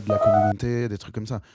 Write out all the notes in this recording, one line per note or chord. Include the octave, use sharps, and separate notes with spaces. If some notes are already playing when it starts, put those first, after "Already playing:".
D#5
E5
F#5